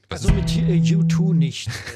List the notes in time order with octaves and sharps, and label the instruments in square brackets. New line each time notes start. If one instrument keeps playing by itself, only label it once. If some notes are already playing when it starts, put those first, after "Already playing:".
[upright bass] E3